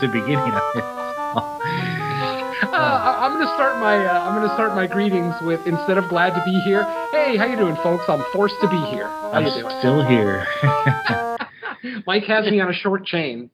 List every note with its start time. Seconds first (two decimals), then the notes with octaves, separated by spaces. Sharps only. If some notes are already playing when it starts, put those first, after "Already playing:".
Already playing: G4
0.14 C4
0.34 A4
0.55 D5
0.75 B3
0.97 D5
1.17 D4
1.38 D4
1.59 A#4
1.79 F#4
1.99 G#4
2.20 C4
2.41 B4
2.62 C4
2.82 E4
3.03 G#4
3.24 G#4
3.44 E4
3.65 C5
3.86 F4
4.06 F4
4.27 G#4
4.47 C#4
4.68 A#3
4.89 A#3
5.10 A#3
5.30 A#4
5.51 G4
5.71 D4
5.92 A#4
6.13 A4
6.34 F5
6.54 F5
6.75 E4
6.95 A#4
7.16 C4
7.36 C4
7.57 E4
7.78 B4
7.98 D#5
8.19 B4
8.40 B4
8.60 D#4
8.81 G#3
9.02 D#4
9.22 G#3
9.43 C4
9.64 C4
9.84 D#4
10.05 C4
10.26 D5
10.46 D5
10.67 A4
10.87 G5
11.08 A#3